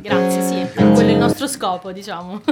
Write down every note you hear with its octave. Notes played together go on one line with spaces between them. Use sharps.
F#3 C#4 G#4 C5
F#2 C#3 F3 G#3 D#4